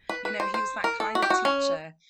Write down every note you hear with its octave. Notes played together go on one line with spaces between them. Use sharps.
B4
B4
C5
C5
A#4
A4
F#4
G4
F#4
C#4